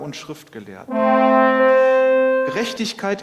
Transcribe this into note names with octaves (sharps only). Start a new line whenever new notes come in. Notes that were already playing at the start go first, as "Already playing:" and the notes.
A3 C4
C5